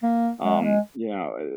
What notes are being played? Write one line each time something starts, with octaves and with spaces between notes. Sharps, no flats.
A#3
G#3
A#3
G#3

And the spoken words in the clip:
Um, you know,